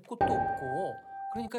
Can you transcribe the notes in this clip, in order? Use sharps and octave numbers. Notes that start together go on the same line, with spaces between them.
G5